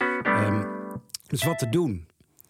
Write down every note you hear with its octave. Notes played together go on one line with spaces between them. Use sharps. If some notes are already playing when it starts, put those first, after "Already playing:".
B3 C#4 F#4
G3 A3 B3 D4 G4
E5 A5